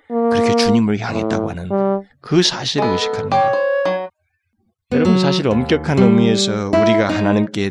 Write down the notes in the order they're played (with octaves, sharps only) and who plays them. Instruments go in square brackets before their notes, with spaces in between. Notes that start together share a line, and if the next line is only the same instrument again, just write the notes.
[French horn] A#3
A2
G3
[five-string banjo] G#3 B3 [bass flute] A4
[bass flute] A4
[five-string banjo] G4 [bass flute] C#5
[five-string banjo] C5
F#3
[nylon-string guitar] B3
F#3
D#2
G3
E4
D#4